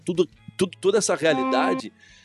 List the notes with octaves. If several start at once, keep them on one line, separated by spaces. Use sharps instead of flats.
C4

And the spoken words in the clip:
tudo, tudo, toda essa realidade.